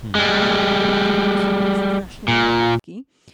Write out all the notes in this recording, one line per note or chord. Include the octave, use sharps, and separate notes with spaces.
G3 G#3
A#2